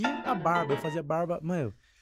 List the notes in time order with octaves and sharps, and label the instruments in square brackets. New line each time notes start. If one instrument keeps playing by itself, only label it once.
[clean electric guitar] A#3 E4 F4 D#5 F5 A5
G3 A#3 E4 F#4
F3
D2 C#3 A3 A#3 A4 B5
B2 G#3 C#4 D#4 E4 A#4
A#5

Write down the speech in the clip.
E a barba, eu fazia barba, mano,